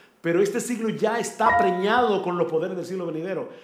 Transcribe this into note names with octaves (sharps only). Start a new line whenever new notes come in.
F5 B5 A#6